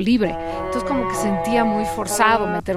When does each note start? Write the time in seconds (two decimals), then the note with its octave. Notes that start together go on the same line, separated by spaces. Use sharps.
0.20 E3
0.51 F#3
0.83 F#3
1.14 E3
2.07 G#3